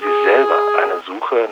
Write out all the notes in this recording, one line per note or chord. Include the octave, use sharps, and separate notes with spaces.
G#4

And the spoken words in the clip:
sie selber eine Suche